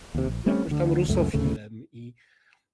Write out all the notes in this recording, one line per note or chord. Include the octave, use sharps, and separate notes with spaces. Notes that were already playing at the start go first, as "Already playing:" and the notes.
D#2 C3
A#1
G3 A3 C4 C#4
D2 D3
C#2 F#2 A3
D2 A2 C#3 A3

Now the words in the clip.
jakoś tam rusofilem i